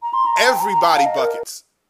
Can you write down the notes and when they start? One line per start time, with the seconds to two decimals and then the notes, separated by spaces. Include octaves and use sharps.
0.02 A#5
0.13 C6
0.26 A#5
0.37 A5
0.49 G5
0.60 A#5
0.72 A#5
0.83 A5
0.94 F5
1.05 D#5
1.18 A#4